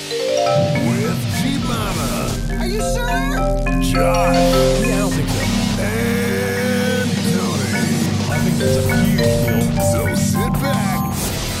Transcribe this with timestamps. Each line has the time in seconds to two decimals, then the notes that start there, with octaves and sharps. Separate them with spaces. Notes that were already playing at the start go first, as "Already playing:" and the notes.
0.11 A#4
0.20 C5
0.28 D5
0.37 F5
0.46 C3 D5 G5
0.75 F3 A#3
1.04 C3
1.33 F3 A#3
1.62 C3
1.92 F3 A#3
2.20 C3
2.50 F3 A#3
2.79 C3 C5 F5
3.08 F3 C4 F5 A#5
3.37 C3 D5 G5
3.66 F3 C4
3.95 C3 C5 F5
4.14 C5 F5
4.24 F3 C4
4.34 C5 F5
4.53 C3 G4 C5
4.82 F3 C4
5.11 G2
5.40 G3 A#3
5.70 G2
5.99 G3 A#3
6.28 G2 G4
6.57 G3 A#3
6.85 G2 A#4
7.15 G3 A#3
7.24 A#4
7.44 G2
7.73 D3 F3 A#3
8.02 G2
8.32 D3 F3 A#3
8.60 G2 G4 C5
8.89 D3 F3 A#3
9.18 G2 A#4 D5
9.48 D3 F3 A#3
9.76 F2 D5 G5
10.06 D3 G3 A#3
10.35 F2 G5 C6
10.64 D3 G3 A#3 G5 C6
10.85 D6
10.93 F2 G5 C6